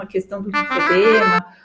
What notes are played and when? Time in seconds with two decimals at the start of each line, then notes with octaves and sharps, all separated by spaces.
0.54 D4
0.71 C4
0.79 D4
0.87 E4
1.04 D4
1.13 C5
1.21 A4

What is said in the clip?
a questão do linfedema,